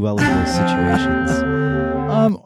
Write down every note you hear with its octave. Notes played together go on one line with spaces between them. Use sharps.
D4
D#2 C4
F3
D3
D#2
D#2
D3
D#2
D3